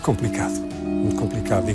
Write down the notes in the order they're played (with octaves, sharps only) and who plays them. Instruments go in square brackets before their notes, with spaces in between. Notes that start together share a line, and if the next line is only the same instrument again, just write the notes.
[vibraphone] G3 D4 F4 E5
G3 D4 F4
A#3 F4 E5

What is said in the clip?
complicado, muito complicado. E